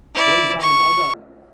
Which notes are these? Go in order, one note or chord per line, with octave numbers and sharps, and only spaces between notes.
E4 D5
C#6